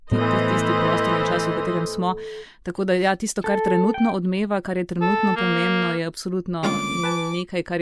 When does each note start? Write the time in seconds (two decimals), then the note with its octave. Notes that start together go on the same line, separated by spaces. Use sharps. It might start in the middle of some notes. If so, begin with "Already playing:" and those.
0.12 A2 E3 B3 A4 C5 D#5
3.44 A4
3.94 G5
5.01 A4
5.36 A#3
6.63 D3 G3 G#3 A#3 C#4 F4 D6
7.04 B4 G#5 A5